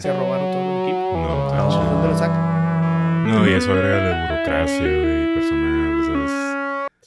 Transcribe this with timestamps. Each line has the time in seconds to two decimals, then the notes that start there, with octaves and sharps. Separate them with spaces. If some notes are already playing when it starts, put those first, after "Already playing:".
0.04 F#3
1.15 E3
1.29 E3
1.33 C#3
1.52 C#3
1.70 E3
2.82 E3
3.25 A3
3.38 F#3
3.47 C#4
3.56 B3
3.74 C#4
3.93 E4
4.11 F#4
4.30 E4
4.48 C#4
4.66 C#4
4.85 F#4
5.04 E4
6.15 C#4